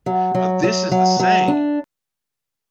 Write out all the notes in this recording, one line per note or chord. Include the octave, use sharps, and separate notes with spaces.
F#3
F#3
F#3
F#3
F#3
D4